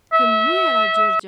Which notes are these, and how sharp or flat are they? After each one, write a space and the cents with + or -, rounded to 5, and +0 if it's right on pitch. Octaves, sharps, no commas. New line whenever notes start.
E5 -25